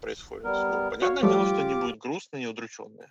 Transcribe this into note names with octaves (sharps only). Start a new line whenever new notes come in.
G3 B3 A#4
F#4 C#5 F5
F3 G3 A3 F4 G4 D6